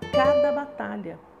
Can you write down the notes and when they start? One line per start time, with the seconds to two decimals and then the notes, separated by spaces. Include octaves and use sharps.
0.02 A4
0.13 D5
0.25 D5